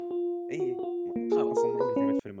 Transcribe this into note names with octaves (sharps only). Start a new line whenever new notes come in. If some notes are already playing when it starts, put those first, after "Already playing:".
Already playing: F4
F4
F#4
F#4
F4
A#3
G#4
A#4
B4
C#4